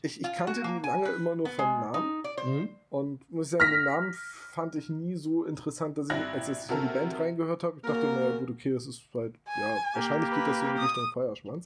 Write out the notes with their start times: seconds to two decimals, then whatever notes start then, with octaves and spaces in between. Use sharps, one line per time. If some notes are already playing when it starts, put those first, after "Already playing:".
0.24 F4
0.47 F#4
0.64 A#3
0.84 G#5
1.05 B4
1.45 B3
1.59 G#3
1.94 D#4
2.24 D5
2.37 C5
3.60 F6 A#6 B6
6.10 G#1 G3 E4 F#6 A#6
6.69 C3 F#4 A4 A#4
7.84 C#3 A#3 F#4 A#4
9.48 G#5
9.94 A#3 G4
10.29 B4
10.78 D#6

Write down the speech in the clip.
Ich, ich kannte die lange immer nur vom Namen. Mhm. Und muss ich sagen, den Namen fand ich nie so interessant, dass ich, als dass ich in die Band reingehört habe, ich dachte immer, ja gut, okay, das ist halt, ja, wahrscheinlich geht das so in die Richtung Feuerschwanz.